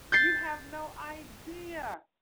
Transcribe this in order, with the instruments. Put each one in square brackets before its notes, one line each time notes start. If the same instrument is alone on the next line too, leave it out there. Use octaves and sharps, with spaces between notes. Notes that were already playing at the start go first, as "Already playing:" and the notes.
[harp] G6 A6 C7